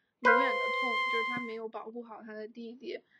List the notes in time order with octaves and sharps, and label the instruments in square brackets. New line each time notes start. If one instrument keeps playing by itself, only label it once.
[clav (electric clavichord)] B4 C5 F5 [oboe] C6